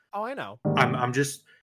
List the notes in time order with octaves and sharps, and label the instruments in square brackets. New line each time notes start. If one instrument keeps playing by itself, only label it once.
[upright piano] G#2 D#3 G3 A#3 D4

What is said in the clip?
Oh, I know. I'm I'm just